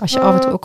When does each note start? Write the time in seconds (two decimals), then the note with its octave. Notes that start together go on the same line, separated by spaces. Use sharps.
0.12 C4